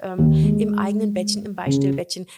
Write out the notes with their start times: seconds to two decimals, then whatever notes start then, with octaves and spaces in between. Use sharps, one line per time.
0.18 D#2
0.43 G#3
1.66 C#3